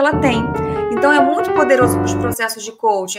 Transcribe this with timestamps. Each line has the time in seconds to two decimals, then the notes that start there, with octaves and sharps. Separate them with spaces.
0.12 F1 D#2 D3 F#3 A4
0.33 A#4
0.54 A4
0.76 G#4
0.97 F#4
1.18 F4
1.39 F#4
1.48 G4
1.56 F#4
1.81 G1 G2 D3 F3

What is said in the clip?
ela tem. Então é muito poderoso para os processos de coaching.